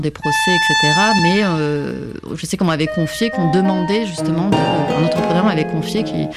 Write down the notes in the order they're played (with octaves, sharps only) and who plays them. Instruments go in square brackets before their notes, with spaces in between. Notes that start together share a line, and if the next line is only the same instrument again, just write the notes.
[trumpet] A5
[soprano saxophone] D#5
C4
D#4
[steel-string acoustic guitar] D#3
F#2 C#3 F3 D5 G5 A#5
B3 D#5
F3 A3 G#4
D#2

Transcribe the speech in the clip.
des procès, etc. Mais euh, je sais qu'on m'avait confié, qu'on demandait justement de, un entrepreneur m'avait confié